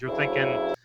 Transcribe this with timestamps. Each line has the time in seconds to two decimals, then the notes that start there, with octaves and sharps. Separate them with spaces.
0.06 D2 C#3 F#3 E4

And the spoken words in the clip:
You're thinking